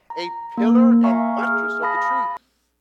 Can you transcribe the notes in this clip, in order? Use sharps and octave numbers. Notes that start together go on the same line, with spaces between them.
A#5
A#3
E5 F5 G#5 A#5 C#6
G#4 F6
F5 A5 B5 D#6 A#6